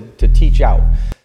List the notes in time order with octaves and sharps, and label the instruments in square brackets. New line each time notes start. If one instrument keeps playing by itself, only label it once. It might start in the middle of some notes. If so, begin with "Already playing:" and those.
[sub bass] E1